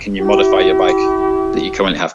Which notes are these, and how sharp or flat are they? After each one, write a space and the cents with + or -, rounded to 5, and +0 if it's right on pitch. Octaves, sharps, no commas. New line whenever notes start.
E4 +0 G4 -40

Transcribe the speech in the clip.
Can you modify your bike that you currently have?